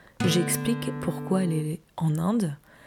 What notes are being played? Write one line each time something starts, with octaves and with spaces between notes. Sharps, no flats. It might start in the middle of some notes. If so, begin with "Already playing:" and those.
D3 B3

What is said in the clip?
j'explique pourquoi elle est en Inde,